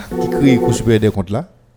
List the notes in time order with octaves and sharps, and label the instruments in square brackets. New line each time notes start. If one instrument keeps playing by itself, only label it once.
[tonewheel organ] F3 B3 F#4 A4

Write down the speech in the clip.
qui crée Cour supérieure des comptes là